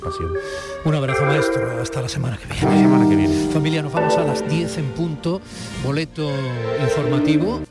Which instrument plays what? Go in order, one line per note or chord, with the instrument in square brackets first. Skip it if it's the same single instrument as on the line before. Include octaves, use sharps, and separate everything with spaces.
[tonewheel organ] G4
C#5
G4 A4 C5 F5 G5
E4 A#4 C5
[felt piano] D#3 G3 E5 [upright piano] A#4 F#5
[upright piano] A3 G4 [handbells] B4 D5 A5
[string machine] C5 G#6 C#7
A4 A#4 C5 E5 G5 A5
D4 D#4
D#2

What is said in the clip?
Pasión. Un abrazo maestro, hasta la semana que viene. Hasta la semana que viene. Familia, nos vamos a las 10 en punto, boleto informativo